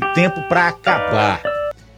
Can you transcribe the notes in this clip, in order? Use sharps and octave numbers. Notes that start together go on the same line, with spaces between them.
G4
D#4 B4 D5 F5
D5 E6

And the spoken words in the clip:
tempo para acabar.